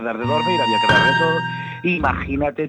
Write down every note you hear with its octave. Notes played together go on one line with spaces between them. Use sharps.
A#2 A#5
B2 E3 F#3 G6
C2 F2